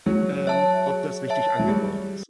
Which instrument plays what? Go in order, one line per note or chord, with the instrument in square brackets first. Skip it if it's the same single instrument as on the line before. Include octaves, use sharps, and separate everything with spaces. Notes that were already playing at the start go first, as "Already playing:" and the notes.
[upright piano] F#3 [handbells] G#4
[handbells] C#5 E5 A5
G#4
C#5 E5 A5
[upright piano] F#3
[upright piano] G3 [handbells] G#4